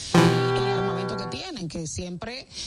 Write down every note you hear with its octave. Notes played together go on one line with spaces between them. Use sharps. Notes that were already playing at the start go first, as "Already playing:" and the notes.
B2 E3 F3 G4